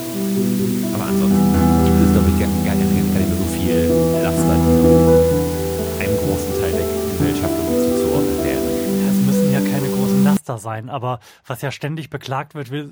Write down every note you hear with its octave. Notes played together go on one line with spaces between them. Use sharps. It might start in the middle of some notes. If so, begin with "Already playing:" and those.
Already playing: B2 E4
G3
B2
B2
E4
G3
E2
E2
G3
D3
E2
E2
G3
D3
E4
E2
B3
E3
E4
E2
B3
E3
B4
D3
G4
A3
B4
D3
G4
A3
G4
D3
E4
B3
G4
D3
E4
B3
G3
G3
B4
D4
G3
G3